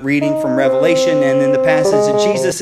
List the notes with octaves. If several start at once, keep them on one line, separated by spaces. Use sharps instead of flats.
D#4
C4
G3
G#3
G#3
C3